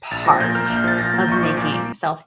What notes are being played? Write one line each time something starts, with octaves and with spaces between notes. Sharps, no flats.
A#1 A6
F3 A#6
A#2 G6
A#3 F6
G6
A#1
G6
F3 A6
A#2 A#6
A#3 A6
G6
A#1 C#6
F3 D6
A#2
A#3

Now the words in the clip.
part of making self